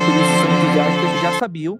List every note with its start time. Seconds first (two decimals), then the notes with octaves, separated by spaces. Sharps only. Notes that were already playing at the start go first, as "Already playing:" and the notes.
Already playing: D3 F3 C4 A4 C5
0.50 A4 C5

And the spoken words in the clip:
por isso e são entusiastas já sabiam.